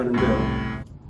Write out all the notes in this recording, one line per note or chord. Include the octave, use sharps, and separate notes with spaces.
C2 F#2 A2 C3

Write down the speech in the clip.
하는데요.